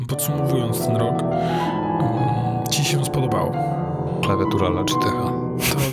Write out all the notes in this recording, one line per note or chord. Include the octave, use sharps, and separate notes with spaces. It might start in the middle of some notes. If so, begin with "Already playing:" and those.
D3 D5
E2
F3
F1
B2 E5
E2 D5
E1 E5
E1 F5
F3 G#5
B5
G#2 A5
A1 G#5
A1 F5
D3 G#5
E2
E1
E1
F3
D3
E2
E2
D3 F5
F2
F1
F1
E3 C6
G#2
B5
G#1
G#1
B2 C6
E2
F1
F1
C2